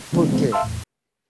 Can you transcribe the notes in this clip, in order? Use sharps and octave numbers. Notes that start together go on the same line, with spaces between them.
C#3 E3 G#3 B3 C4 D4
B2 D#3 F3 G#3 B3 C4
E5 F5 A5 C6 E6
E2 A2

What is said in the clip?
Por quê?